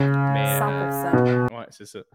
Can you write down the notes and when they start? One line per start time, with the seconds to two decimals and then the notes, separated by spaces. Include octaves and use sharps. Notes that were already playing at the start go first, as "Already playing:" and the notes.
Already playing: C#3
1.13 B2